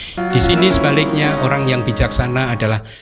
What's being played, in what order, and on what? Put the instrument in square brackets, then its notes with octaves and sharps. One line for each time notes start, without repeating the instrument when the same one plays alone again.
[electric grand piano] F#3 [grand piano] F4
[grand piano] F#4
[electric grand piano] C#4
[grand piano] F4
[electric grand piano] A#3 [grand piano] E4
[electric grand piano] C4 [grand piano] C#4
[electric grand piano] G3
D#3
[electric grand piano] G#3 [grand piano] C#4
[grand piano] D#4